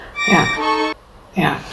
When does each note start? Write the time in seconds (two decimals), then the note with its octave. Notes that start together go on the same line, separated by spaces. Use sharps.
0.17 D6 A#6
0.58 D#4 A4 C#6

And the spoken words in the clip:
Ja. Ja.